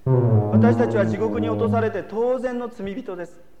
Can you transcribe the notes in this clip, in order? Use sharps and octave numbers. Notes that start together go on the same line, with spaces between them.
C3
B2
A#2
A2
G#2
A2
A#2
A2
G#2
G#2